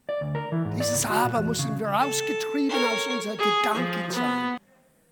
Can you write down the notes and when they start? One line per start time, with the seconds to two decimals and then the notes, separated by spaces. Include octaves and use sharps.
0.09 D5
0.21 D2
0.35 A#4
0.52 E3
0.65 G#2
0.80 D5
0.94 C#2
1.10 F#4
1.24 A#2
1.37 E2
1.59 C#3
2.00 A4
2.69 A#4 C#5
3.39 G#4
3.75 F3
4.12 B3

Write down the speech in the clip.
dieses Aber müssen wir rausgetrieben aus unseren Gedanken sein.